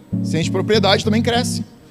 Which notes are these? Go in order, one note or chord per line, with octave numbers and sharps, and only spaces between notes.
A2 F#3 A3 C#4
A2 F#3 A3 C#4
G2 D3 G3 A#3
G2 D3 G3 A#3
G#2 F3 A#3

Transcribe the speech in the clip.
Sente propriedade também cresce.